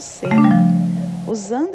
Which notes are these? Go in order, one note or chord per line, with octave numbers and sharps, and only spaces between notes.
C#3
A3
D4
G3
F3